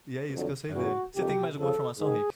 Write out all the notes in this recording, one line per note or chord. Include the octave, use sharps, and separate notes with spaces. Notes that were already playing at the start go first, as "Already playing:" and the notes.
F2 D3 F#3
E2 C#3 F#3 F#4
F2 C3 D#3 G4
F2 C#3 F3 A4
G#2 D#3 G#4